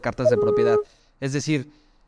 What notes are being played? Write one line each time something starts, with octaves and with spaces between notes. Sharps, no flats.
D#5
B4
G#4